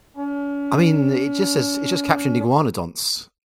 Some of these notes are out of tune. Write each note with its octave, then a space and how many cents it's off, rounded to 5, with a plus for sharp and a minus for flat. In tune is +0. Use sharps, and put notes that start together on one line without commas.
C#4 +40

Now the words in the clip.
i mean it just says it's just captioned iguanodonts